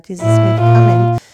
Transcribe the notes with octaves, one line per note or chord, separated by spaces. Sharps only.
A2 E4
A#2 F4